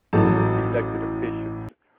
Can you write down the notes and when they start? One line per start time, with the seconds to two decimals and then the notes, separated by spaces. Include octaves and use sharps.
0.13 A1 A2 F#3 A4 A5